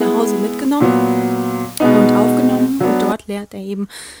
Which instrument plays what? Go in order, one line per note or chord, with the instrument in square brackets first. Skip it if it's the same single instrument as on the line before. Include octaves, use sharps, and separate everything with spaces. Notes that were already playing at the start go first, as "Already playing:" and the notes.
Already playing: [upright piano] G#3 B3 E4 G#4
A#2 F#3 B3
B2 G#3 B3 D#4
F#3 B3 D4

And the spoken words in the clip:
nach Hause mitgenommen und aufgenommen und dort lernt er eben